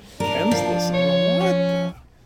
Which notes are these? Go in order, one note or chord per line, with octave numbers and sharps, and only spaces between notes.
D4 A#4
F3
C#5
C#4